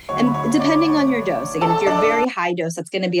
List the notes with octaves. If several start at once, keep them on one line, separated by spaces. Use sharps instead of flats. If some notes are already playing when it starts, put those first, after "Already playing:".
D2 D3 F#3 C#5 C#6
B5
C#5 C#6
D5 D6
C#5 C#6
A4 A5
D4 D5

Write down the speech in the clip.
And depending on your dose, again, if you're very high dose, that's going to be